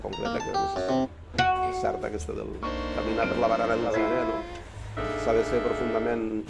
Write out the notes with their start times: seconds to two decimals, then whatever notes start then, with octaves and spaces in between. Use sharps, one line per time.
0.13 A#5
0.25 A#3
0.40 A5
0.54 G4
0.76 F#2
0.89 C3
1.38 F#4
2.63 A#3 D4 D#4 C5 C#6
3.23 F#2 F6 D7
3.94 E4 F4 G#6 B6 C7
4.98 D4 D#4 G#4 A4 E5 F5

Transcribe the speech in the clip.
concreta que a més és, és certa, aquesta del caminar per la barana d'un sisè, no? S'ha de ser profundament